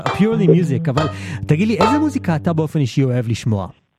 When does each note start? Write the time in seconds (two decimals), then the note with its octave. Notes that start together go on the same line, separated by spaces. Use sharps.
0.06 G4
0.32 E3
0.97 G2 D#5
1.81 G2 A4 D#5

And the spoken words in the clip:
purely music, אבל תגיד לי, איזה מוזיקה אתה באופן אישי אוהב לשמוע?